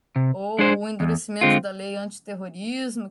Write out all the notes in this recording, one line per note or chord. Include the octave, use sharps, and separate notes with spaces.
C3
G#3 D4 G#4 C5
E2
D3 G#3 C4 F4